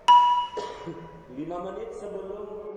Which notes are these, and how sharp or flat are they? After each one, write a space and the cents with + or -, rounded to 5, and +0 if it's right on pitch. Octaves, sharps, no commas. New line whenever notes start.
B5 -20